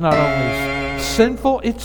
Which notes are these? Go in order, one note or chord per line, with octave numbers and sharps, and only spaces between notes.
C#3 E5 F5